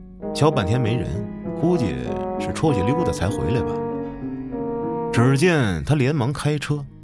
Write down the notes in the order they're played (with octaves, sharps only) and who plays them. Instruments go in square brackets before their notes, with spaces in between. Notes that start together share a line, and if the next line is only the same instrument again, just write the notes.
[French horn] D#3 [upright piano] G#3
[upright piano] G#3
F3
G#3
[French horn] E3 [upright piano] F3
[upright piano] B3
[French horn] F#3 [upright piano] G#3
[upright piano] G#2
[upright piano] G2 [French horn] B3
[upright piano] D3
[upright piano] G2 [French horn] A#3
[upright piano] D3
C#4
C3
[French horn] A#3 [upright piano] C#4
[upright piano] E3
C#3